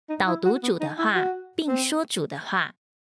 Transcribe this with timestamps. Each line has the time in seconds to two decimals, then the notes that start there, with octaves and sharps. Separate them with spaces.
0.09 D#4
0.27 E4
0.45 F#4
0.63 B3
0.81 D#4
0.98 E4
1.15 F#4
1.68 C4